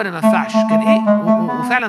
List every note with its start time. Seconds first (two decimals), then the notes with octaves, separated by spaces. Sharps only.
0.23 A3
0.54 A3
0.70 A3
0.85 A3
1.06 G#3
1.27 A3
1.47 B3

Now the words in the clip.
أنا ما ينفعش كان و- وفعلا